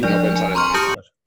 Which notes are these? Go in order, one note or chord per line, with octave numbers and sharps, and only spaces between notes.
F3 D4 D5
G#5
A#5 C6 C#6 F6
G4 A5 D#6 G6 C#7 F#7